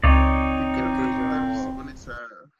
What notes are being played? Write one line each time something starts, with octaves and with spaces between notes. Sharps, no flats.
C#2 C4 D#4 C#5 D5